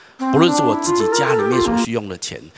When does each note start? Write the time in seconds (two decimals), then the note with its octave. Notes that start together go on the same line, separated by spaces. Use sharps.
0.20 C4
0.47 D4
0.72 E4
0.86 F4
1.00 A4
1.12 A#4
1.26 A4
1.39 G4
1.52 F4
1.66 A#3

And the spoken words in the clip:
不论是我自己家里面所需用的钱，